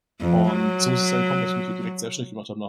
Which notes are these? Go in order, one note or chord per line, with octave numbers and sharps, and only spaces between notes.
F2
F#3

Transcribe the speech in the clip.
Und so ist es dann gekommen, dass ich mich halt direkt selbstständig gemacht habe nach